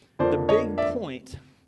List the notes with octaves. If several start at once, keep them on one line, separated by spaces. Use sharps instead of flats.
F2 D3 F3 A#3 D4 C5 D5
C#5 D#5
D5 E5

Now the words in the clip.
the big point